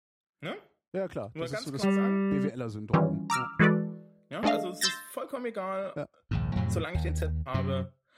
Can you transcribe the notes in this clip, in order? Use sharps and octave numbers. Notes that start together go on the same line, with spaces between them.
G3
D#3 E3 G3 C#4 F4
A#5 D6 E6 F6
E3 G#3 F#4 A4 B4 D5
G#3 A3 D4 D#5 F5
C6 E6 G6 A6 A#6
A#1 D#2 G#2
F2 A2 C3 F#3
D#2
F#2 C3 F#3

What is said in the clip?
Ne? Ja, klar. Nur ganz so klar sagen. BWLer-Syndrom, ja. Ja, also es ist vollkommen egal. Ja. Solange ich den Zettel habe,